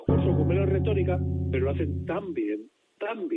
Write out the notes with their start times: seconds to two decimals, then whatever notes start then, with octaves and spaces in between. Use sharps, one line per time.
0.08 F2 C#3 F#3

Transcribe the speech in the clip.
discurso, con menos retórica, pero lo hacen tan bien,